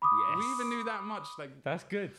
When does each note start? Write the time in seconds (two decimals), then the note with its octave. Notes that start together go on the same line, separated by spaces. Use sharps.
0.02 B5 D6 D#6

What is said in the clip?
Yes. We even knew that much. Like That's good.